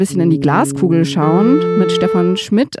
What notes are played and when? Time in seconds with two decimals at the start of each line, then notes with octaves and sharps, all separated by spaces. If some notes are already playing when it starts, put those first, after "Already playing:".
0.11 C#3
1.22 F3 A4